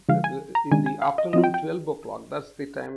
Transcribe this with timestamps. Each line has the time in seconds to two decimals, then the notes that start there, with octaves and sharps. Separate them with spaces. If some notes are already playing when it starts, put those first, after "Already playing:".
0.09 D3 F3 G#3 F5
0.24 G#5
0.55 A#5
0.71 D#3 G#3 D4 G#5
0.86 G#5
1.02 F5
1.18 D#5
1.33 F3 C4 F4 D#5
1.44 G5
1.54 G5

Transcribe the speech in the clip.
uh, in the afternoon 12 o'clock that's the time